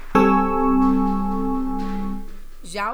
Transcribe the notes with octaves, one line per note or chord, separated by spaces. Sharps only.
G3 C4 A4 G#5 C#6 E6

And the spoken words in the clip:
Já